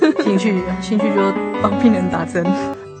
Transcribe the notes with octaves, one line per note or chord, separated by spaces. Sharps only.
C#5
F#3 B3 B4
C#4 D4 C#5
B3 B4
G#3 G#4
B3
B3 C#4
C#4